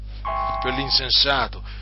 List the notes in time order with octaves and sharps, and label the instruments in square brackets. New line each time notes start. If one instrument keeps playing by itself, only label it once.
[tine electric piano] E5 G5 G#5 C6 C#6